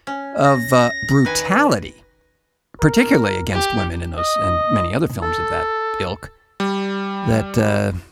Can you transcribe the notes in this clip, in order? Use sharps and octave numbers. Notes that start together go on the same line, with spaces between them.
C#4
A#6
D#3 B4 G#5
A#4
G4
D#5
A4
G3